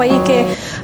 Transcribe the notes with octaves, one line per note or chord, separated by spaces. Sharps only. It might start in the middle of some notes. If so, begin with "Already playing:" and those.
Already playing: D#2 D#3
F2 F#3